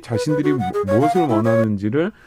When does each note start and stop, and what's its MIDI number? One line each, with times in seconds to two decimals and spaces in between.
0.13 0.23 71
0.29 0.39 71
0.43 0.58 66
0.59 0.69 78
0.74 0.82 68
0.87 0.99 73
1.01 1.12 77
1.15 1.25 78
1.29 1.40 64
1.44 1.61 73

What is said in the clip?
자신들이 무엇을 원하는지를